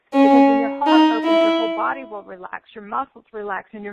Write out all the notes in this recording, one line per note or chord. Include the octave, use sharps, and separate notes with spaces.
C#4
D#4
E4